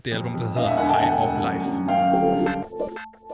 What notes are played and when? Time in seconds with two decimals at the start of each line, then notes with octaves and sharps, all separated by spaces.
0.12 F2
0.34 F2
0.56 E1 D#5 F5
0.67 E5 F#5
0.78 D3 F#5 G#5
0.89 G5 A5
1.00 E1 F#5 G#5
1.22 D2
1.44 F#2
1.66 F#2
1.88 F#2 F5 G5
2.11 G3
2.32 D3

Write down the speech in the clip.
Det album, der hedder High of Life.